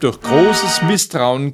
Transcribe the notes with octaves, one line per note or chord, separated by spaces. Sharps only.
A#3 G4 D#5 F#5 A#5